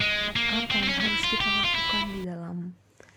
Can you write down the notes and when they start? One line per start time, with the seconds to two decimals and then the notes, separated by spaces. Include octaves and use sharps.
0.01 G#3
0.36 A#3
0.71 C4
0.83 C4
0.89 C#4
1.00 C#4
1.06 E4
1.24 F4
1.41 G4
1.65 F4
1.75 E4